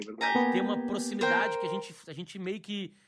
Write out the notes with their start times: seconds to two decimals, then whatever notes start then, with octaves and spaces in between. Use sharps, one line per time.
0.21 G4 G#5 A#5
0.35 A#3 B3
1.21 A#4 C5 G5